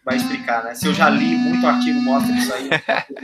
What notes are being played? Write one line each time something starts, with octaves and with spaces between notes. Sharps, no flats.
B3
C4
F#3
G3
A3
B3
B3
A3
B3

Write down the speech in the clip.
Vai explicar, né? Se eu já li muito artigo, mostra isso aí,